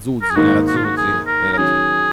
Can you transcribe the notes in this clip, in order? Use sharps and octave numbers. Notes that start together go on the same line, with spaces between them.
A#4
G#4
G#2 D#3 A#3 D#4 F#4
F#4
F4
F#4
G#4
A#4
A#4
D#3 F#3 C#4 G#4